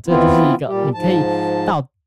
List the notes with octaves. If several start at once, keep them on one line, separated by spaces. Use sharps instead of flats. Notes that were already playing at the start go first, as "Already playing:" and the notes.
E3 B3 C4 E4 F4
A#2 G3 G4
G#2 F3 A5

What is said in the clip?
这个就是一个，哦、你可以到